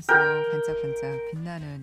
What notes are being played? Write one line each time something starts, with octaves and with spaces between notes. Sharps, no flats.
A#4 G5